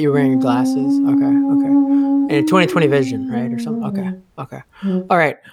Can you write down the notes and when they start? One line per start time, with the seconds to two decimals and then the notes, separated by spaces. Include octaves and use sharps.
0.11 C4
0.83 C#4
2.28 D#4
2.65 F#4
2.74 D4
2.82 D#4
2.92 C4
3.30 A3
3.36 A#3
3.67 A3
3.73 A#3
3.82 G#3
3.91 G3
4.01 F#3
4.82 G3
4.90 F#3